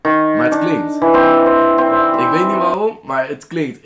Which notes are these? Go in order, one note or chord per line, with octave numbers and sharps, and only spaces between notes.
D#3
D4
E3
C4
C5
C4
E5